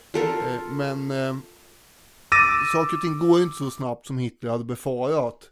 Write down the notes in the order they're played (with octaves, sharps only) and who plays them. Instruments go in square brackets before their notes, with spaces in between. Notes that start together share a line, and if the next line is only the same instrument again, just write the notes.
[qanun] F4 A4 A#4
[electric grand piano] D6 E6 A6 A#6 D#7